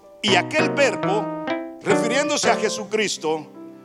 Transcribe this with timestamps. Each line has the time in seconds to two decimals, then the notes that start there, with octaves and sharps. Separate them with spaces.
0.28 B2 D#4
0.59 C3 F#3 A#3 D#4
1.03 E3
1.47 C4 E4
1.89 D#3 F#3 D4 D5
2.43 F#3 A3 C5 D5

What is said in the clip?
y aquel verbo, refiriéndose a Jesucristo,